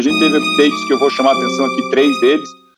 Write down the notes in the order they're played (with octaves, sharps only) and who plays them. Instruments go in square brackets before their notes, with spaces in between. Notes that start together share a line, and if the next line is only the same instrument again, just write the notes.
[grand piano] F#3 A3 D#4 [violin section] D#6
[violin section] D#6
D6
[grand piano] F#3 C4 G4
[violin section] D#6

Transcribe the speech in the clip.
gente teve updates que eu vou chamar a atenção aqui, três deles,